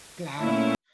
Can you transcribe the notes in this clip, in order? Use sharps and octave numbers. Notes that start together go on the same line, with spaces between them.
A#2 A3 C#4 E4